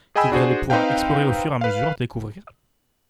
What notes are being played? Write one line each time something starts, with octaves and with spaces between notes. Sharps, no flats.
G#4 D#5 G5 G#5 B5 E6
D4 F#4 G#4 C5
C4 D#4 B4 F5 G5
B4 F5